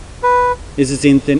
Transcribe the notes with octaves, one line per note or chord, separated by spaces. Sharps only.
B4